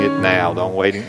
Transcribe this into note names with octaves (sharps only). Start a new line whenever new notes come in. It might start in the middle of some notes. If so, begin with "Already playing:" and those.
Already playing: D#3 C#4 C#5
A2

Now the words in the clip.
it now, don't waiting,